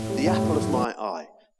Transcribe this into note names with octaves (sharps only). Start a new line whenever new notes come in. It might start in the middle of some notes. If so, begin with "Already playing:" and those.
Already playing: A2
G3
A2
A2
F#3